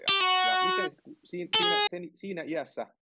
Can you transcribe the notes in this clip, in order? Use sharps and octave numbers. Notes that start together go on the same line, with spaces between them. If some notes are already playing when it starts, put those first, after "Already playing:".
G4
F#4
A4
G#4